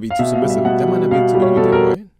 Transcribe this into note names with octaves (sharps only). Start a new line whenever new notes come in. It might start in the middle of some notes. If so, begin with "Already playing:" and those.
F5
B2 E5
F5
G3
E5
B2 F#5
G3
B2 F5
G3
C#5
B2 A4
A#4